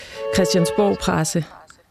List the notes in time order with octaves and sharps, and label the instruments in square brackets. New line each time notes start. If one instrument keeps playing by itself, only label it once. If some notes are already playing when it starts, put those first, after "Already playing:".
[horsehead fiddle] A4 C#5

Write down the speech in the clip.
Christiansborg-presse?